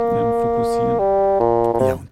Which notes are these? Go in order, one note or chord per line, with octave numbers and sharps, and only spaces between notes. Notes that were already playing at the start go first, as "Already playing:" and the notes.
Already playing: A#3
G3
A#2
A#2
C3